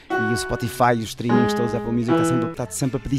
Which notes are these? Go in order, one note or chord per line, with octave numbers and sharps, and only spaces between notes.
F#4
G#3
E3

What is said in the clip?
e o Spotify, os streamings todos, a Apple Music está sempre, está sempre a pedir